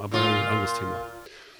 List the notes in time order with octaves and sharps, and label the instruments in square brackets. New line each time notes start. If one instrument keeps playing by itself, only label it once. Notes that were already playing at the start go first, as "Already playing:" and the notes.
[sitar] A#2 F4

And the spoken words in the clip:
Aber ein anderes Thema.